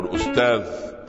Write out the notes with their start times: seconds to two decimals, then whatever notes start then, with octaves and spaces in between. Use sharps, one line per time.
0.15 E4
0.20 A4
0.26 C#4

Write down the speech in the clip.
الأستاذ